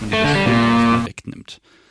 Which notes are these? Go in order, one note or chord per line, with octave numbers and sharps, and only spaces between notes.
A3
D3
G3
A#2